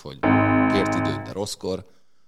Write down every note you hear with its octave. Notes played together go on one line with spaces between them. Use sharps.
G#1